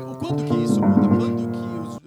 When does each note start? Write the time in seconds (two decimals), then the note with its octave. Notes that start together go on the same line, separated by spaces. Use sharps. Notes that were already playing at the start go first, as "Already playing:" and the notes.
Already playing: C3
0.29 D3
0.50 A#2
0.69 G#2
0.83 G2
0.97 G#2
1.11 A#2